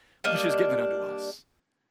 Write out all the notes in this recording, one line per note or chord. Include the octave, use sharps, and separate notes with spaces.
G3 A#3 D4 D#5